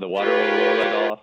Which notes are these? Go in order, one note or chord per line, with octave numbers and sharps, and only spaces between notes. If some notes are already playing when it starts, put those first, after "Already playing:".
F4 G4 A#4 B4 C#5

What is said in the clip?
the water will roll right off,